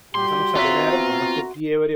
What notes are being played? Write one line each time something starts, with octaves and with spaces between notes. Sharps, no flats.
G3 F#4 G4 C6
B3 C4 F4 F#4 E5 A#5